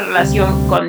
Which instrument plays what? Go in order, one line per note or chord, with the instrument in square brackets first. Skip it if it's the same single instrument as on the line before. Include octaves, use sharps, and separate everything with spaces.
[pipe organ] D2 C3 G3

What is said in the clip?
relación con